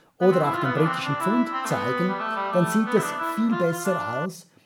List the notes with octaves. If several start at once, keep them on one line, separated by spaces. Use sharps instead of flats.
B3
C4
E4
F4
B3
D4
C4
D4
E4
C4
A3
B3
G3
A3
G3
A3
B3
E4
D4
E4
F4
F4
D4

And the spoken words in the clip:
oder auch dem britischen Pfund, zeigen, dann sieht es viel besser aus,